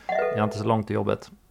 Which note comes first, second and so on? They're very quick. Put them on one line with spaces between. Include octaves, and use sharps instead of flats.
F#5 D#5 E5 B4 A4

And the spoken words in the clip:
Jag har inte så långt till jobbet.